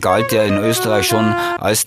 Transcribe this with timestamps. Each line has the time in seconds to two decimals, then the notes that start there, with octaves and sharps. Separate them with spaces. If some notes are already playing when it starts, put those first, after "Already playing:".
0.08 C#5
0.19 C#5
0.29 C5
0.39 C5
0.49 D#5
0.62 D#5
0.76 F#4
0.89 F#4
1.09 F4